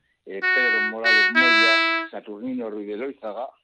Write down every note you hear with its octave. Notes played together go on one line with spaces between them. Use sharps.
F#4
F#4
E4